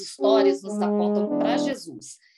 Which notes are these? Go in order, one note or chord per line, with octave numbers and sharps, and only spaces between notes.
C#4 G4
G#3
E3 G#3 B3 D4